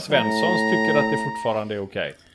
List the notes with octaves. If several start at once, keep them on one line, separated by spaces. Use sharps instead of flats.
A2 A#5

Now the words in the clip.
Svenssons tycker att det fortfarande är okej.